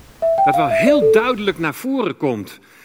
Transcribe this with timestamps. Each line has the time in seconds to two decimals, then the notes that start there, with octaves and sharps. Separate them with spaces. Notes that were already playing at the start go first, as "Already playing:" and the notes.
0.22 E5
0.38 G5
0.54 F5
0.71 E5
0.86 D5
1.02 A4